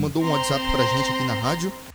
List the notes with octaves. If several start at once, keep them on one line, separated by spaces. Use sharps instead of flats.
C4 A#5 C6